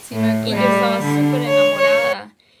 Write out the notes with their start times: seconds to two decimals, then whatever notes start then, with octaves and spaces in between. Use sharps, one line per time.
0.12 A2
0.55 G3
1.03 D3
1.47 C#5
1.78 C#5